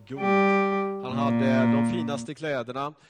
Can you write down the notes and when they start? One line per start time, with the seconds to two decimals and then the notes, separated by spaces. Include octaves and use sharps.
0.19 G3 G4
1.12 A#2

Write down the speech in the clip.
guld. Han hade de finaste kläderna